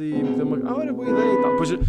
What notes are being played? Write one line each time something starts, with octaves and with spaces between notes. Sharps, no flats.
B2 G#3 C4
C3 E3 G#3 B3 D4 B4